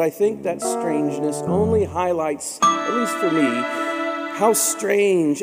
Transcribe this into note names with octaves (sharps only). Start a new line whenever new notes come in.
C#2
A#3 F#4 E5
D3
F2
D4 E4 E5 D6